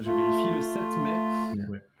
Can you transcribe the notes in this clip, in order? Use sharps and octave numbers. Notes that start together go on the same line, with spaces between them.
A3 F4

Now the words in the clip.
Je vérifie le 7 mai. ouais.